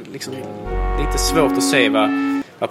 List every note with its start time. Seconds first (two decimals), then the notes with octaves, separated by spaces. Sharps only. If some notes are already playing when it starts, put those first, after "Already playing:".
0.17 G#2
0.65 F#1 F#4 A#4
1.28 C#4
2.01 A4 E6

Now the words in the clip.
liksom lite svårt att se vad, vad